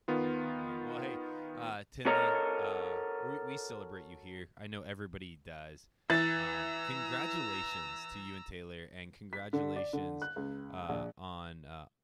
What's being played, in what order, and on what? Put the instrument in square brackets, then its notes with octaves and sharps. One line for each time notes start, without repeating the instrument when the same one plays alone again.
[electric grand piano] D#3 B3 F4
[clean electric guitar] F#4 A4 A#4 C#5 D#5
[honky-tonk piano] E3 [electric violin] A#5 E6 [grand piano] A6
[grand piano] B6
D3
D5
D3
F#6
C#2
A#1